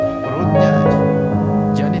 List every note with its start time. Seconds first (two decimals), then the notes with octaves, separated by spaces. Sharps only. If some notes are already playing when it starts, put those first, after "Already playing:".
Already playing: A1 D#5
0.24 D#5
0.40 G#2 D#3
0.55 C#5
0.85 A1 B4
1.32 G#2 D#3